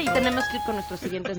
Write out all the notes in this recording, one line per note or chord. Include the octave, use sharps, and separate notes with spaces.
F5
C5
F5
D#5
G#5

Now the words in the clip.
y tenemos que ir con nuestros siguientes